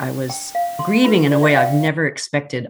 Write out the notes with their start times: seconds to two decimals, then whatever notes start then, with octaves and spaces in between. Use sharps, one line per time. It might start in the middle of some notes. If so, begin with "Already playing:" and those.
Already playing: D4
0.30 G5
0.55 F5
0.79 C6
1.04 D4 F4 B4 B5
1.31 D5
1.43 E5
1.55 F5
1.66 G5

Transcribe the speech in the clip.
I was grieving in a way I've never expected.